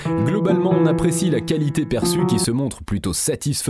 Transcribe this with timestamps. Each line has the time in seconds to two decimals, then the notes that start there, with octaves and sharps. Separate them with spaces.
0.05 E3
0.28 E3
0.49 F3
0.71 E3
2.02 F3
2.18 F#3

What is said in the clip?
Globalement, on apprécie la qualité perçue qui se montre plutôt satisfaisante